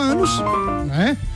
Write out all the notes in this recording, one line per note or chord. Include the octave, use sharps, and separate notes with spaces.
A#3 F4
A#2 D#6
G#3 D#4
C6
G3 D6
D4 F4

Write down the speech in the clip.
anos, né?